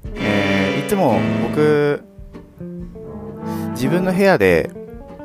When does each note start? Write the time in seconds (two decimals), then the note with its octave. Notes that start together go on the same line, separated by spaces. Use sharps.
0.18 C#3 G3 B4
1.09 E2 A2 D#3
3.03 D2 G#2 G#3
3.36 G2 E3 A3
3.82 C2 D#3 F#3 G3 A3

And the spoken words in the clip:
えー、いつも僕自分の部屋で